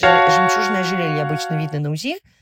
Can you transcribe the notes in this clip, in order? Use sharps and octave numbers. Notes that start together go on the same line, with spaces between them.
F#4 C#5 F5 A5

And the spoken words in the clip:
жемчужное ожерелье, обычно видно на УЗИ.